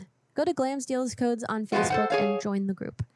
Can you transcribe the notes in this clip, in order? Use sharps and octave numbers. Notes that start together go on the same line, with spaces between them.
F3 G#3 A#3 B3 F4 F#4
A4 C5 F#5
G#4 C#5 F5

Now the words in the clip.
Go to Glam's Deals Codes on Facebook and join the group.